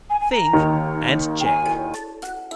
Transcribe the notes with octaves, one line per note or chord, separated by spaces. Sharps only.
G#5
G#5
A#5
D#2 D#3
G5
G#5